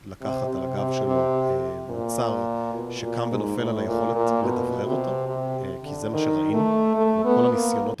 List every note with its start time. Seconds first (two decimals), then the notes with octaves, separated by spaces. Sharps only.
0.21 C3
0.50 C3
0.78 C3
1.05 C3
1.89 A#2
2.74 B2
3.02 A#2
3.31 G#2
3.58 A2
3.87 A#2
4.15 A#2
4.43 B2
4.86 C3
5.27 C3
5.83 D3
6.12 D#3
6.54 A3
6.96 A3
7.24 B3
7.53 A#3